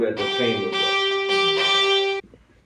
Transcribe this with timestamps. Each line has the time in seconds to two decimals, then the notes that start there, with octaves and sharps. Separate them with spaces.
0.17 G4
0.72 G4
1.29 G4
1.57 G4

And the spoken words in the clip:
that the pain would go?"